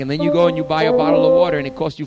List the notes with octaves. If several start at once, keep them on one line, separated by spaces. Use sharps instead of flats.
D4
C4
A3
B3
D4
C4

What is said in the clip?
And then you go and you buy a bottle of water and it costs you